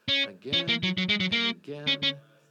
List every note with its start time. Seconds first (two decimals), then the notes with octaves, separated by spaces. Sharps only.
0.08 C#4
0.53 C#4
0.69 A#3
0.83 F#3
0.98 F#3
1.09 G#3
1.20 F#3
1.32 A#3
1.87 C#4
2.03 C#4